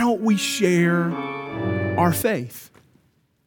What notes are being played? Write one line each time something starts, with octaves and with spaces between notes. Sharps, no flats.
C#4
C4 E4
C#3 A4 C#6 D6
G2 A#2 F#3 E4 D5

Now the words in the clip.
don't we share our faith?